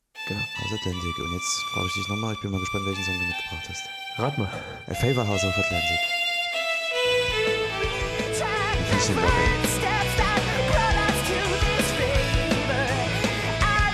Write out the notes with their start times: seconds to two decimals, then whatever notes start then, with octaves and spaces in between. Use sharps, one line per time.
0.16 A5
0.55 B5
0.95 D6
2.54 D6
2.94 A5
3.34 G5
4.93 F5
5.33 E5
5.73 F5
6.53 E5
6.93 B4
7.33 A4
7.72 G4
8.13 A4
8.52 B4
8.92 A4
9.71 B4
10.51 C5
10.90 B4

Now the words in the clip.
Genau. Aus Atlantic. Und jetzt frage ich dich nochmal, ich bin mal gespannt, welchen Song du mitgebracht hast. Rat mal. A Favor House of Atlantic.